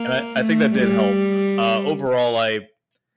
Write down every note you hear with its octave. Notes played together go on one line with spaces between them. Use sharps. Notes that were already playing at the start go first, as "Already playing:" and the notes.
Already playing: A#3
A3
G3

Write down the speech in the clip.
and I, I think that did help. Uh, overall, I